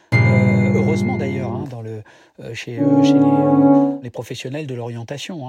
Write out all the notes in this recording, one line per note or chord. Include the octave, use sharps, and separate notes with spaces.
A#1 G2 A#2 C#3 C7
D3 B3 C#4